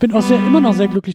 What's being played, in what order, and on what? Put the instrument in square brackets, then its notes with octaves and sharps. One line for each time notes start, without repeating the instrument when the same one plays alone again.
[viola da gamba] G3 B3